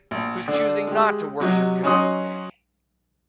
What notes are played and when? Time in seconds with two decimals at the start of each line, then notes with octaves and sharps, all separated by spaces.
0.11 A#1
0.48 D3 D4
0.87 G#3 G4
1.40 C3 F#3 F#4 D#5
1.83 F#3 C#4 D#4 F#4 C6 D#6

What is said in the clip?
who's choosing not to worship God today.